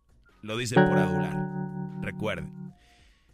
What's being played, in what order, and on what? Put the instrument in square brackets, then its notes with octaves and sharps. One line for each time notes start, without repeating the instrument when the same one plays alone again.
[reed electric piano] D3 F#3 G5 A#5 F#6 G#6